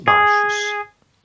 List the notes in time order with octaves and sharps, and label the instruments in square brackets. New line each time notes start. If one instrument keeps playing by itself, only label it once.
[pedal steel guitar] G#4